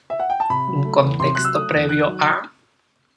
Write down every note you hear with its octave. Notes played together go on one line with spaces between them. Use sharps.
E5
F#5
G5
A5
C3 B5
F#3
A3
E2
C3 C6
F#3 F#6
E6
A3 D#6
E2
D#3 F#6
F#3